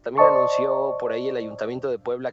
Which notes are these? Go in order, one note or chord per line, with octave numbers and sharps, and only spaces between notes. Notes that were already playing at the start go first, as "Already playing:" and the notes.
C5 D5 D#5 A5 C#6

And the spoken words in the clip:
también anunció por ahí el Ayuntamiento de Puebla